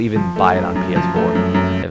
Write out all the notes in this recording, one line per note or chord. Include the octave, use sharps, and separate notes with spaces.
F3
A3
F#2
F#2
F3
A3
F#2
F#2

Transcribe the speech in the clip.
even buy it on PS4 if